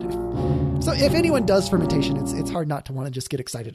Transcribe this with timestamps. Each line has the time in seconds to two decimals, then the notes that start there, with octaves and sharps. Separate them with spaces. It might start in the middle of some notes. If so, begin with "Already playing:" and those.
Already playing: A#1 A#2 F#3
0.34 E1 D2 C#3
1.03 B1 A#2 G3
1.73 A#1 A#2 G3 A#3 C#4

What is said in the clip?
If, so if anyone does fermentation, it's it's hard not to want to just get excited